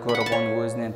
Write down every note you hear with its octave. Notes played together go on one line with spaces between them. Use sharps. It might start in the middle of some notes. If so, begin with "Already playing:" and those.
B5
F#5
B5
A5
C#5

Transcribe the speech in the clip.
көріп оны өзінен